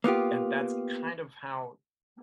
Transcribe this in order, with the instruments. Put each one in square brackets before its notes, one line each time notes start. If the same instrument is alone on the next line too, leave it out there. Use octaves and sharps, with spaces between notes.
[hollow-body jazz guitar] A#3 B3 F4 G4